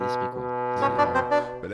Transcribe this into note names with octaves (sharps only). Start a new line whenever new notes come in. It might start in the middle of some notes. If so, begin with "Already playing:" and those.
Already playing: B2
B2
C#4 C#5
D4 D5
C4 C5
D4 D5